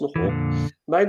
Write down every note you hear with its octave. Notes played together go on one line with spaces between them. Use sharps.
F2 A#2 D3 E3